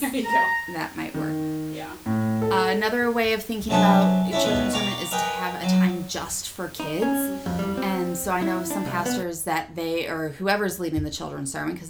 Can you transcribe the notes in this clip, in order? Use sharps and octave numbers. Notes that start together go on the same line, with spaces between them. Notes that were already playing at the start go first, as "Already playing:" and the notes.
A#5
D#3
A2
A4
C3 F#3 D4 G#4 A4 B4
C#4 D4 E4 B5
B2 D#3 B4
D5 F5 G5 A#5 C#6
A#4 B4 D#5 G5 G#5
F#3
D#4
C#4
F2
G3
C4
E4
D4
C2
B3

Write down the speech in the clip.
there you go. that might work. Yeah. Uh, another way of thinking about a children's sermon is to have a time just for kids. And so I know some pastors that they, or whoever's leading the children's sermon, because